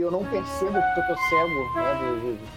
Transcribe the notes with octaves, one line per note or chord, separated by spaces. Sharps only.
C#4
F#5
C6
E4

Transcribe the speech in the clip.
eu não percebo porque eu tô cego, né, de, de-